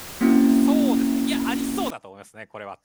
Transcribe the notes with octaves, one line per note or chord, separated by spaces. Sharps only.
A#3 C4 C#4 E4 F#4